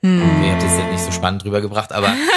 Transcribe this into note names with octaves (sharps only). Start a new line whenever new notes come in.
F2 A3